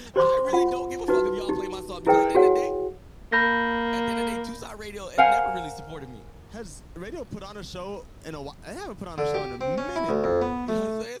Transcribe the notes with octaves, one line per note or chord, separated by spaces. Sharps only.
G4 C5 C6 D6
F4 F#5
D#4 F#4 B4
D#4 G4
E4 G#4 A#4 B4 G5
F#4 G#4 C#5 F#5
A#3 B5 G6 A#6
A#4 C5 F5 F#5 G#5
D3
G4
C4
C#4
E4
D2
F2
B3
A3